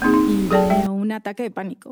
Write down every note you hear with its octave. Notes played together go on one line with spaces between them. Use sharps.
A#3 C4 D#4 G#4
D#4
G#4 A4 D5 G5 A5
G#3 E5 G5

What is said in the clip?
y, me dio un ataque de pánico.